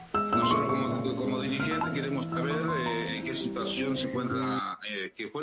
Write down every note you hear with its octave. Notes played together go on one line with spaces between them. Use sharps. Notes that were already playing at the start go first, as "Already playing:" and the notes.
G#3 E6
A#2 E6
C6
G#3 C#6
A#2 C#6
A#2
C#4
G#3
G#3
A#3 F6
E6
E3
F6
E4
E3
E3 E6
A#3 C#6
E3 C6
E3 A#5
C4
E4
G3
G3
C4
C4
C3
C3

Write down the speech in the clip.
Nosotros como, como dirigente queremos saber eh, en qué situación se encuentra, eh, que fue